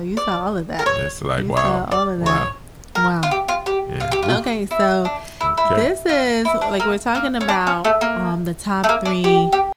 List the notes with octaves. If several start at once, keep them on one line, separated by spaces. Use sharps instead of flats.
D5
A#4
C#5
C#5
D5
C#5
A#4
F4
G4
F4
G4
F4
G4
F4
E4
D4
E4
E4
F4
E4
D4
A#3
A#3
C#4
D4
C#4
A3
A#3
A3
A#3
D4
G4
G4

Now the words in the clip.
You saw all of that. That's like, You wow. saw all of that. Wow. Wow. Yeah. Oof. Okay. So Okay. this is like we're talking about um the top three